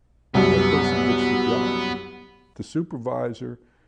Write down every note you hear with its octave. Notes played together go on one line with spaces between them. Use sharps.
C2 F#2 B3